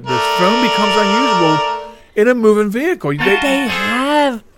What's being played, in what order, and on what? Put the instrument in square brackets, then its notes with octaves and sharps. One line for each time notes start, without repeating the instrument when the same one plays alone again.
[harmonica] A3 A#4 D5
[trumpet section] F4 F#4 A#4 A5
G#4 A4 C5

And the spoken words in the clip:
this phone becomes unusable in a moving vehicle. But they, have